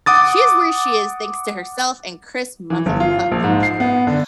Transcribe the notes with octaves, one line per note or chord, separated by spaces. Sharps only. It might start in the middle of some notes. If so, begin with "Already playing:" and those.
F#5 D6 D#6 A6
E3
G1
F4
A#1
G#2
C7
B3
D3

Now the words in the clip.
She is where she is thanks to herself and Kris motherfucking Jenner.